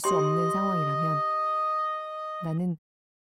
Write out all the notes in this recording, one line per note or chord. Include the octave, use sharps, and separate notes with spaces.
G4 D#5 C6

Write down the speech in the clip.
수 없는 상황이라면 나는